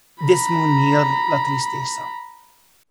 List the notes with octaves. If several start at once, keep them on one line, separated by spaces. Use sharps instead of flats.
A#5 B5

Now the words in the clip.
disminuir la tristeza.